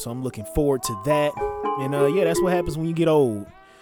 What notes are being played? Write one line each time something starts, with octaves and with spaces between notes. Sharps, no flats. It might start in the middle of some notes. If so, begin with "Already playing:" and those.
C6
B5
G#4 C#5 G#5
C#4 D4 A4 G#5 C6
F#4 G#4
F4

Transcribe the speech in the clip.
So I'm looking forward to that. And uh, yeah, that's what happens when you get old